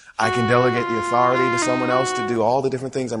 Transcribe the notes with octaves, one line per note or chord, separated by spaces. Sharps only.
F#4
F4
F4
D#4
F#4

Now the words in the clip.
I can delegate the authority to someone else to do all the different things I'm